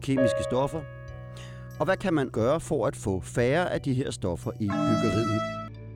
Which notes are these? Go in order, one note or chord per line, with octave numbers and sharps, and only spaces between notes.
C#5 D#5
E3 A3 D4 E5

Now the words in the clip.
kemiske stoffer? Og hvad kan man gøre for at få færre af de her stoffer i byggeriet?